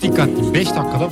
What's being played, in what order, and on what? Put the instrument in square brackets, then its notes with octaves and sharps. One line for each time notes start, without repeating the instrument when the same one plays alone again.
[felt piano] G#2 F3 B3 F4 [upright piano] D#4 F#4
[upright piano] D#4 F#4
F4 G#4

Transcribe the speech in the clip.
dikkatliyim. 5 dakikada